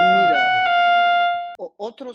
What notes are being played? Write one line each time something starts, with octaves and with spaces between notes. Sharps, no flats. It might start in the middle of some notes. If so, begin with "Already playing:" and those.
Already playing: F5
F#5
F5